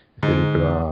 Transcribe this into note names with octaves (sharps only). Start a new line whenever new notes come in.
G#2 D3